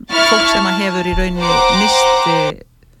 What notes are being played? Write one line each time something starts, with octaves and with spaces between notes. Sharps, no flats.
E4 B5 C#6 F6 A6
A5
C5 F#5 G5 A#5 D6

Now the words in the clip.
fólk sem að hefur í raunni mist eh,